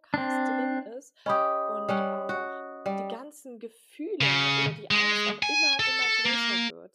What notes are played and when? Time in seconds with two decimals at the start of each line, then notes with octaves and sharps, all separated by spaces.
0.14 C4 D4
1.26 C#4 G4 D#5 B5 D#6
1.88 G3 C#4 F#5
2.29 F#4
2.86 G3
4.21 C#3
4.91 G#3
5.43 G#5
5.80 A4
6.25 A#3